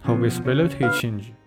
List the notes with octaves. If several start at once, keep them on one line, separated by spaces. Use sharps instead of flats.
C#3 F3 B3
B2 F3
C#3 C#4
D3 B4 F5